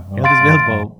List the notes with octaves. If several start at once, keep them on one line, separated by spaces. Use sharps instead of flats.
F5 C6 A6 D7